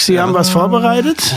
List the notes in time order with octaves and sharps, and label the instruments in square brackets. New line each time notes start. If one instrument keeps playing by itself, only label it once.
[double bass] F#3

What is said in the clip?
Sie haben was vorbereitet?